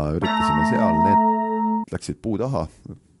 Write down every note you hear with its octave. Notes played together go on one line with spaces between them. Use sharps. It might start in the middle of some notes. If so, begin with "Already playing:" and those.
A3 A#5